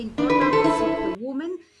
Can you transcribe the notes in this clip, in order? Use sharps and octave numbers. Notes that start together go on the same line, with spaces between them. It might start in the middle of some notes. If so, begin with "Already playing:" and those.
D4
B4
C5
A4
E4